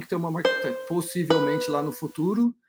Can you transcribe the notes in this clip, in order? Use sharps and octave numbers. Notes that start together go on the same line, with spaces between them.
C5
B4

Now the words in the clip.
que ter uma possivelmente lá no futuro